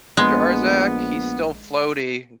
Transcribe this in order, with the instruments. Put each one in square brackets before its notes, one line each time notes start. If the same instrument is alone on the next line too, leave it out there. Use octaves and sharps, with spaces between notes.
[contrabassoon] A#1 [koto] G#3 [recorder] B3